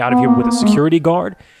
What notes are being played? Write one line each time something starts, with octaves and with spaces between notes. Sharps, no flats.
B3
A#3
A#3
G#3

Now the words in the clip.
out of here with a security guard.